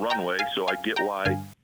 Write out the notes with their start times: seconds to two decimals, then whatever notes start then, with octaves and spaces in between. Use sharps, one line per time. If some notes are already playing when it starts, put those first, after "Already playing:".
0.10 G5 A#5
0.39 F5 G#5
0.68 F5 G#5
0.96 G5 A#5
1.25 G2 D3 F5 G#5